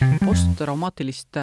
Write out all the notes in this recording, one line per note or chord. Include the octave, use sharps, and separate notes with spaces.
C3
D#3
G3
F2